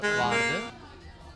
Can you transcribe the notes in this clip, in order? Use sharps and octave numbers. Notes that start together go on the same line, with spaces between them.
G#3
A#3